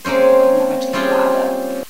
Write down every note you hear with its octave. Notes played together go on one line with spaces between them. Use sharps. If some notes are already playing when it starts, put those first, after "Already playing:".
G#3 A#3 C4 C#4 C5
G3 C4 C#4 F4 G4 G#4